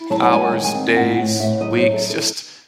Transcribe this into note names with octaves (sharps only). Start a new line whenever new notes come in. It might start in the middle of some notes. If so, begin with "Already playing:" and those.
Already playing: E4
F#3 A5
F#5
G#3 G#5
D#3
G#5
C4
A2 F#5
A2 F#5
A2 E5
F#3 D#5
C5
F#3
A4
E4
A4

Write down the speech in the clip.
hours, days, weeks, just